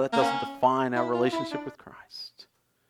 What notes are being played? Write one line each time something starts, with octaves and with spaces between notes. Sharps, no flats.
A#3
C#4
E4
F4
E4
D4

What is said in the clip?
That doesn't define our relationship with Christ,